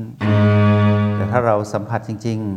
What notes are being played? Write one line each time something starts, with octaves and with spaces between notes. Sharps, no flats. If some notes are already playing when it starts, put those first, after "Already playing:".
G#2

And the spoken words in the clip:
แต่ถ้าเราสัมผัสจริง